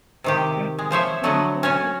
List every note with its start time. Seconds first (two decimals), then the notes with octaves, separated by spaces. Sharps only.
0.24 C3 D#3 G4
0.79 G#3
0.91 F3 C5 C#5 E5
1.24 D3 F#3 A3 D#5 F#5
1.63 C#4 F#4 C#5 G#5